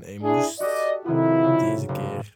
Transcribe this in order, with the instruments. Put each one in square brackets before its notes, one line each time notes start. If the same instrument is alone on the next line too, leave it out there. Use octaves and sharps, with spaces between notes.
[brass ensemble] D4 E4 G#4
[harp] F#4 G4 A4 [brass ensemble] D5 D#5
[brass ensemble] F2 E4 [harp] C3 D#3 B3
[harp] C#3
F#1